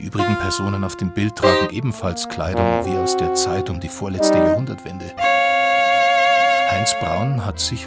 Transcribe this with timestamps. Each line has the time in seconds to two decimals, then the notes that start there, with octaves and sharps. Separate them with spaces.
0.19 F4
1.42 D#4 G4 C5
2.53 A#2
2.85 F#4
4.19 G3 D#4
5.18 C#5 F5